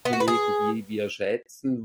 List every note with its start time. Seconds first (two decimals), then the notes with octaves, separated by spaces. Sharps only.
0.05 B3
0.13 F#4
0.20 B4
0.28 G#4